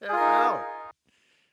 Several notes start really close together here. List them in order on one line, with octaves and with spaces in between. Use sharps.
G#4 F4 A#4 D#4